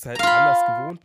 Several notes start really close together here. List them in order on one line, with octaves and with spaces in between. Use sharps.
A#5 F5 F4 B5